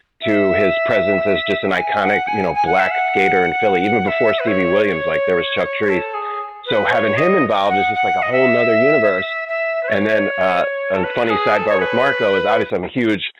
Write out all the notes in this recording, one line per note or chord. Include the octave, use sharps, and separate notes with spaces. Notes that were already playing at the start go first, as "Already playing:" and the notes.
E5
E5
F#5
G#5
F#5
G#5
G#5
F#5
E5
F#5
E5
B4
C#5
C#5
C#5
A4
G#4
B4
C#5
D#5
F#5
F#5
D#5
E5
E5
B4
C#5
A4
B4
G#4
A4
C#5
B4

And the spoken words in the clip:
to his presence as just an iconic, you know, black skater in Philly. Even before Stevie Williams, like there was Chuck Treece. So having him involved is just like a whole nother universe. And then uh, a funny sidebar with Marco is obviously I'm a huge